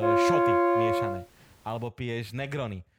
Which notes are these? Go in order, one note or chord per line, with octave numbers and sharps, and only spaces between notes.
F4 C#5